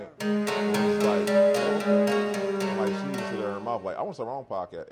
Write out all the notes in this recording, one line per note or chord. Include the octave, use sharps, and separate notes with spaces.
D#3 G#3
F#3 A3
D#3
F#3 A3
G3 G#3
A#3 C#4 F#4
G3 G#3
A#3 C#4 F#4
D#3 G3
F#3 A3
D#3
F#3 A3